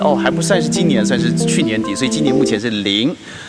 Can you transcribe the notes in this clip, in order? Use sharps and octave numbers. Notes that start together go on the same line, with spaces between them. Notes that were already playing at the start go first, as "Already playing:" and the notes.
Already playing: G3
E4
E3
A#3
G3
E4
E3
A#3
E4
C5
A3
G4